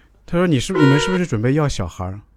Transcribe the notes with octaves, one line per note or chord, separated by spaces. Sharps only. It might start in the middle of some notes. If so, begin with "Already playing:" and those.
F#4 A#4 B4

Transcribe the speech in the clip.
他说：“你是你们是不是准备要小孩？”